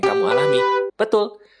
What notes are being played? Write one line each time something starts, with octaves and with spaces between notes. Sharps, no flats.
G4
B4